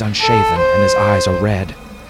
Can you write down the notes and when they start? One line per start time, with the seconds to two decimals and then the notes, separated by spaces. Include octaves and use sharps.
0.21 A4
0.58 C5